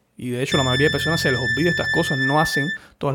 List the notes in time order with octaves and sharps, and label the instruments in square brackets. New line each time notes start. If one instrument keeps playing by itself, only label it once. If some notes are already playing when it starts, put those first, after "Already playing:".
[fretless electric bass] F1 [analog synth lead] A6